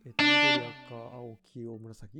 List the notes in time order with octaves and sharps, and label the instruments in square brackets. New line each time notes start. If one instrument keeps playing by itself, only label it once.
[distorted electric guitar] D4